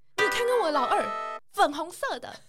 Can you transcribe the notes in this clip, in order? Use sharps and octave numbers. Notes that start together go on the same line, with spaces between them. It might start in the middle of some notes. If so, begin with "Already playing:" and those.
B3 G4 B4 D5
C#5 G5 C6
A4 D#5 E5